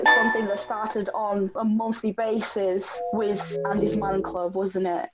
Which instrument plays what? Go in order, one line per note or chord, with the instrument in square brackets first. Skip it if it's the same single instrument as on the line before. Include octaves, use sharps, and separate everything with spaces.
[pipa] B2 A5
[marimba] B4 F5
E3
G#4 C#5
[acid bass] G#1 [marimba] E4 A4 C5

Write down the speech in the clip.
something that started on a monthly basis with Andy's Man Club, wasn't it?